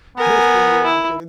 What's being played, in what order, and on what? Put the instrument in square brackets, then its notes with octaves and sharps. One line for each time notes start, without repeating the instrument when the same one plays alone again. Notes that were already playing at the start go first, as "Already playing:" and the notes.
[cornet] B3 [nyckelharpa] A#4 G#5
[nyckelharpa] E4